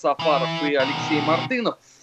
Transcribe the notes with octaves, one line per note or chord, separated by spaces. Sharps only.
E3 E4
B2 D#3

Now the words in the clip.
Сафаров и Алексей Мартынов.